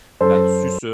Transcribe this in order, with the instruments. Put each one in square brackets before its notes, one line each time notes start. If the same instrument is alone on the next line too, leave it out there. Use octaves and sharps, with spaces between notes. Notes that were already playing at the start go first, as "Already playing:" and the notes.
[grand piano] F#2 A4 C5